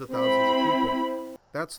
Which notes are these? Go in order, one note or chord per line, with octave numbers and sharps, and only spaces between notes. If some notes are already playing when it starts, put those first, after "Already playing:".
C4 E4 B5